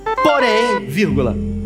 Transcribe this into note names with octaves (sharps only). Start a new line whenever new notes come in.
A4
C5
F5
B4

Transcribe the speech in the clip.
porém, vírgula,